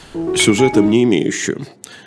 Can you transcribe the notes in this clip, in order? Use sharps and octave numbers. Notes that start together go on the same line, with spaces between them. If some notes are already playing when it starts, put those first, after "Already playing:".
E3
F#4
C#7
G#5
D#4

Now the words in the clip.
сюжетам не имеющую.